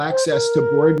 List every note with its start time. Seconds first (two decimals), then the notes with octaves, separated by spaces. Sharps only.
0.11 C5
0.30 A#4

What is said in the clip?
access to board